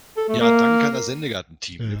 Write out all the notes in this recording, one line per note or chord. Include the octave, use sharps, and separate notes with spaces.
A4
A3
A#3